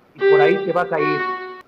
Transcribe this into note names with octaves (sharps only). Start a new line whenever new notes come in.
G4
F#4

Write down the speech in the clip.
Y por ahí te vas a ir.